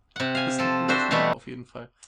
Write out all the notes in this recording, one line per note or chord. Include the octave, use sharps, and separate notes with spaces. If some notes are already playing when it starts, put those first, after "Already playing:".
C3 F#5
F5 G#5
F3 A4
C4 D4 F#4 C5 E5
B2 E3 G3 A3 B3